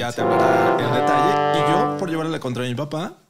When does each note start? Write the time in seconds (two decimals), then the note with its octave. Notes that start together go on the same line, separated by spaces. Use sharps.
0.18 C3 E3 F#3 A#3 F4
0.81 G2 D3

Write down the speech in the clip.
Ya te hablará el detalle. Y yo, por llevarle la contra a mi papá,